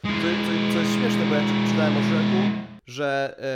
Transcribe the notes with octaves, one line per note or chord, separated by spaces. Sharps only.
G#3 E4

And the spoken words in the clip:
Co, co, co jest śmieszne, bo ja czy, czytałem o Shreku, że